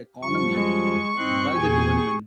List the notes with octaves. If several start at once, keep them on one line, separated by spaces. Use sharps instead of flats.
F#2 F3 G3 C#6
G#3
G2 C4 D#4 C6 F#6
E2 A#2 G4 G#4 G#5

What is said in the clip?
economy by the government,